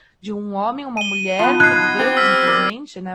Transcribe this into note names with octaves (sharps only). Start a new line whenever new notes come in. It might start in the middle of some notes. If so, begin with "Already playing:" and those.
D#7 G7
F3 B3
D#4 F#6 G#6 C7
C4 G4
E6 F6 B6
A#4 D5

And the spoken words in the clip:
de um homem, uma mulher, todos brancos, infelizmente, né?